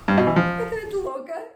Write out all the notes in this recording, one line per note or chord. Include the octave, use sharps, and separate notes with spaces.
G2
B2
E3
F3